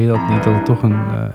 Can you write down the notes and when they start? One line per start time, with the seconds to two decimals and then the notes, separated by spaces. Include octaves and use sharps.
0.14 F2 E4 A#5
0.31 C2 E3 E4 A#5 D#7
0.61 D4
0.90 A2 G3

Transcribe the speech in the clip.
je dat niet, dat het toch een eh,